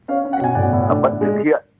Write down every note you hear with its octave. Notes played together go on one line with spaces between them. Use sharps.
C#4 C#5 F5
C#4
F#5
B2 G#5
A2 D5 F#5
A2
D4
D4
G#3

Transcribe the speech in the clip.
thì, à, vẫn thực hiện.